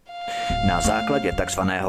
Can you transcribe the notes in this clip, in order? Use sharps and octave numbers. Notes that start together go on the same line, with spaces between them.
F5
D1
A3
F#2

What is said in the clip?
Na základě tzv.